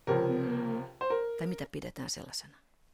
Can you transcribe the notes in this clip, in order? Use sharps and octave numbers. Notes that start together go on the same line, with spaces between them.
C#2 C3 F3 A#4
C5
A#4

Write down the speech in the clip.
Mm. Tai mitä pidetään sellaisena?